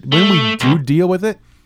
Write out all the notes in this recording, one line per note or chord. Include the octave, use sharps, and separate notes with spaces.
A3
C#2